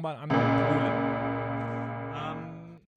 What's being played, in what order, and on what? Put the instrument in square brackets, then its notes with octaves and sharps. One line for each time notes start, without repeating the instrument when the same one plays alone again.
[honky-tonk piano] C#2 A#2